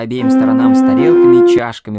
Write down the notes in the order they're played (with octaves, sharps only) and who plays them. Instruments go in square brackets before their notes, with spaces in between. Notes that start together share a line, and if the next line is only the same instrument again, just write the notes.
[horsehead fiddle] C4
C4
F4